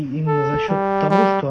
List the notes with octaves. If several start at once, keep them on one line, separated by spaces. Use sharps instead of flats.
A4
G3
G3